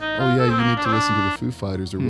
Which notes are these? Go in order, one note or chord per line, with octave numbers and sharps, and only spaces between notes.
D#4
F4
A4
C4
A#3
D4
C4
D4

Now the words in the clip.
oh, yeah, you need to listen to the Foo Fighters or mm-hmm.